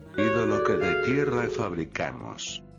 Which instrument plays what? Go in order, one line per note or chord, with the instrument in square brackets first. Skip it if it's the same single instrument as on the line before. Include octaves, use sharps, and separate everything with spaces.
[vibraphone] F#4
[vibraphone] G4 [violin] C#5
[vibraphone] F#4
[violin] D5
[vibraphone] A4
G#4
[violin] F5